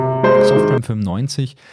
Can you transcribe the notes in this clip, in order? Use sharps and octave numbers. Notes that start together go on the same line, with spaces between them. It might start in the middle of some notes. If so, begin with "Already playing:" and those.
Already playing: C3
G#3 C5
D#3